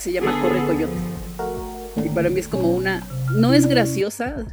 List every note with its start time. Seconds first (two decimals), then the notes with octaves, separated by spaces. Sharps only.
0.22 D3 B3 G#4 A4
0.71 F3
1.39 A3 F#4 A#4
1.96 D#2 A2 D3
2.53 B1 C#4
3.10 C3
3.28 F6
3.49 E4
3.62 D5
3.82 C#4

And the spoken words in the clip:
se llama Corre Coyote. Y para mí es como una, no es graciosa,